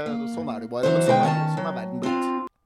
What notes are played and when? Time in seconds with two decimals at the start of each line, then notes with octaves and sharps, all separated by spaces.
0.06 A#3
0.83 E3 F#3 C5
1.06 B2 D3 G#3 G5
1.23 D#3 C#4 G#5 A5
1.57 F#3
2.03 C4 D4 F4